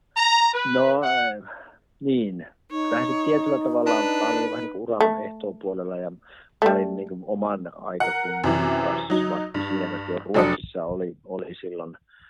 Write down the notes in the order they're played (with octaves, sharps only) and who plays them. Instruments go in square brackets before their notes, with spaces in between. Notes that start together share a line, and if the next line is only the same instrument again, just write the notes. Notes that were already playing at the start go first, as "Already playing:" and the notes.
[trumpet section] A#5
B4
F#5
[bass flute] D#4 [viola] C#5
[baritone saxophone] D4 [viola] B4
[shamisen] A3
G3 A3
[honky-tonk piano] A#4 F#5
F#2 C3 E3
F#3 D#4
G2
F1 F#3 D4 A4 D#6 C#7